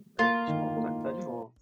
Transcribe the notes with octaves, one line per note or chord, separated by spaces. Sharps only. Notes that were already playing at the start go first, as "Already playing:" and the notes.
A#3 F4
D#3
A#3
C5